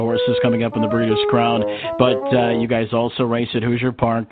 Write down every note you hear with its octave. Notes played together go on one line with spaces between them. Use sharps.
B4
D4
D#5
G#4
G#2
E4
C3
C#4
D#2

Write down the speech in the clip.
horses coming up in the Breeders' Crown, but uh, you guys also race at Hoosier Park.